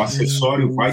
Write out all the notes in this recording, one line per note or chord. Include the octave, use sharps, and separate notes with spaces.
C#3
C3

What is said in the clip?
acessório vai